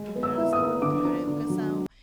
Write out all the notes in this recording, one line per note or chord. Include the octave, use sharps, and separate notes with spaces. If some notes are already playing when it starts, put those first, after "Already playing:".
Already playing: G#3
B3
E6
E4
D#6
B3
D3 D6
D4
D3
F#3